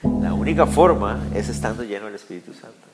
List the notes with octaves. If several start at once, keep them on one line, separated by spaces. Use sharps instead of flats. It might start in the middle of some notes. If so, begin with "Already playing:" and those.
D1 D2 G#3 B3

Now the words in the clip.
la única forma es estando lleno del Espíritu Santo.